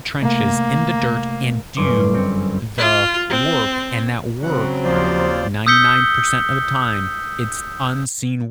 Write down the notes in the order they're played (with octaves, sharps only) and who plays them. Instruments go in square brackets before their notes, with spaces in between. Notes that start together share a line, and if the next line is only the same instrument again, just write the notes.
[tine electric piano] C3 A3 [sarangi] A#3
[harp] G1 F#2 C6 D6
C4 C#7
[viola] F4
C4
[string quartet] C#3 F#3 C4 [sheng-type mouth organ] F#5
[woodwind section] D#2 [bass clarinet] F3 [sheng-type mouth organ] F4 C5 D5
[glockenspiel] D#6 E6 G6 B6 C#7 G7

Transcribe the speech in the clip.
trenches, in the dirt, and do the work. And that work, 99% of the time, it's unseen